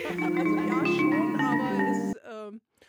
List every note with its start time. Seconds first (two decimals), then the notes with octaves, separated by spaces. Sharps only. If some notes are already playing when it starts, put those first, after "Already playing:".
Already playing: F4
0.09 F3
0.18 D#4
0.28 F3
0.37 E4
0.45 G#3 D#4
0.63 G#3
0.72 E4
0.81 C#3 F4
0.99 C#4 D#4
1.12 D4
1.17 A3
1.35 D3 C#4
1.52 A#3 D4
1.70 G3
1.79 C#4
1.88 A#3